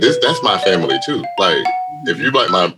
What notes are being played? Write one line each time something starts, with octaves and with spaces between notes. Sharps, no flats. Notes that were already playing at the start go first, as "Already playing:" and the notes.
B4
B5
F#5
D5
G5
F5
A#5
F#5
E7
E6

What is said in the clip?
this that's my family too. Like if you like my